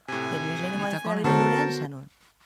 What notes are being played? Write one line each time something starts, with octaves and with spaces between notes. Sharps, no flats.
A2 C3 G#5
D3 B3 F#4 A4 A#4 C5 C#5 A5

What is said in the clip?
Eske nik lehenengo Nitzako erabili nena. nunean, esan nuen.